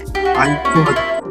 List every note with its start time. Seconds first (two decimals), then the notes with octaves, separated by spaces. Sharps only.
0.15 G4
0.25 F#4
0.35 F4
0.45 E4
0.65 C#4
0.75 D4
0.86 F4
0.96 E4